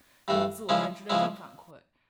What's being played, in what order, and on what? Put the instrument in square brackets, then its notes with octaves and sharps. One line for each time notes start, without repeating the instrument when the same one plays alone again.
[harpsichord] G2 E3 A3 D4
C#3 F3 G#3 C#4 E4
C#3 F3 G#3 C#4 E4